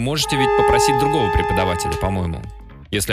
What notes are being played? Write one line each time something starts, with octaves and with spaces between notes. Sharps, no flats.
G#4 A5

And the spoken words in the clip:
можете ведь попросить другого преподавателя, по-моему. Если